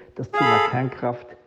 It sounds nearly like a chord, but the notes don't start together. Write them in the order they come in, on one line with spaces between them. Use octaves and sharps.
G#4 F5 B5 A4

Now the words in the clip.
das Thema Kernkraft